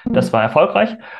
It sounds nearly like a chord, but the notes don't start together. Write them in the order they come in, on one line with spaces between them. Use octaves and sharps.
B3 A#3 F#3